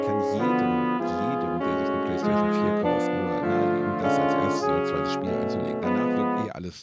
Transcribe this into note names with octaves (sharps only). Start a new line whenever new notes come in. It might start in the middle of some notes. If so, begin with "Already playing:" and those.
Already playing: G#2 G#3 C#4 G#4
D3 F3 B3 F#4
G#2 F3 B3 F4 G#4
A2 G#3 C#4 F#4
G#2 F3 G#3
F3 B3 D4
D3 F3 A3 F4
D3 G#3 C#4 F4
C#3 F#3 C#4 G#4
B2 A3 C#4
F3 G#3 B3